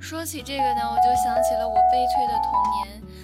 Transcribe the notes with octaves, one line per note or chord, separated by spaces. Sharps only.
G#5
F#5
E5
F#5
G#5
A5
B5